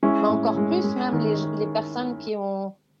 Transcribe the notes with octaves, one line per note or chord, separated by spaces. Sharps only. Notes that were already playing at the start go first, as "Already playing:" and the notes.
G#3 C#4 E4
A2
G#3
G#3
D#3